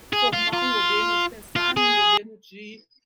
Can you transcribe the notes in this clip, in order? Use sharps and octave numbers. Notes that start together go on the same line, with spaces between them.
G#4
F4
F4
F4
G#4